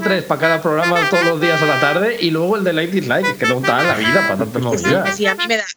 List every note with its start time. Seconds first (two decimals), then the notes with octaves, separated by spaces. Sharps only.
0.02 E4
0.42 E4
0.82 F4
0.95 A4
1.02 G4
1.14 F4
1.22 G4
1.42 G4
3.23 B4
3.44 A4
3.64 G4
3.78 G4
3.84 F4
4.04 E4
4.84 F4
5.05 G4
5.25 A4
5.39 F4